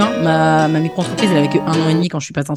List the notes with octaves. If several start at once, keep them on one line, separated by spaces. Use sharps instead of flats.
F#2 A#3 C#5 D#5
F#4 B4
G2 B2 E4
D3 G3 C#4 D#4 A#5
D#3 E3 F#3 G#3 E4 A4